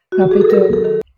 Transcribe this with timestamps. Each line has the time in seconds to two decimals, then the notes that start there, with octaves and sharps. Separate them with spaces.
0.12 F#4
0.21 G4
0.31 G#4
0.41 A4
0.50 F#3 A#4
0.73 A4
0.84 D#3 A4